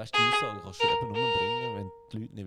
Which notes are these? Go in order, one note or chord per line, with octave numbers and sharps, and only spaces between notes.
G#4
A#4
A#4